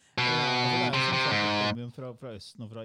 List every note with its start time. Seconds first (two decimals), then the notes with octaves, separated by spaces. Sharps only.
0.18 B2
0.94 C3
1.13 C3
1.31 G#2